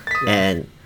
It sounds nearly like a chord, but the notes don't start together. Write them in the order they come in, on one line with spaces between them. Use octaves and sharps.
A6 B6 D#6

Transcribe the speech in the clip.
Yeah. and